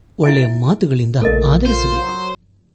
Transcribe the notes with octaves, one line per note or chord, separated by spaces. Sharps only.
E4 E5 G#5
A#1 A#2 C#3 A3 A4 A#4 D#5
F4 C5
F#3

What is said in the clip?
ಒಳ್ಳೆಯ ಮಾತುಗಳಿಂದ ಆಧರಿಸಬೇಕು.